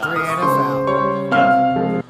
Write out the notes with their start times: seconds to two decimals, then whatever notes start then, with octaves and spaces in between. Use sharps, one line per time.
0.03 F6
0.16 D#6
0.30 C#6
0.42 C#3 C5 C6
0.87 G3 C#5 C#6
1.32 C3 F5 F6
1.76 F3 G#3